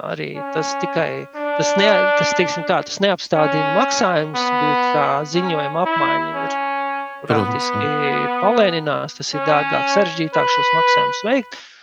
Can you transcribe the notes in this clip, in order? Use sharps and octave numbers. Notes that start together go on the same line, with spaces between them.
C#4
D4
C#4
B3
C#4
E4
C#4
B3
C#4
B4